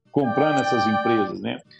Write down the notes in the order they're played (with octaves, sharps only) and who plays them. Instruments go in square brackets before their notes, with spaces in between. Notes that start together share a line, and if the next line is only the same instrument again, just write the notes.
[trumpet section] D5 G5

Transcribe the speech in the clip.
comprando essas empresas, né?